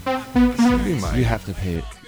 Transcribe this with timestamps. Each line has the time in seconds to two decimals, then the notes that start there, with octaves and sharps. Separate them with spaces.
0.06 C4
0.35 B3
0.58 A#3
0.65 B3